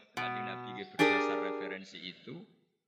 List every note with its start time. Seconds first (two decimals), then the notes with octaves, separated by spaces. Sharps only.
0.17 B2
0.99 D4 G4 G#4 A#4 D5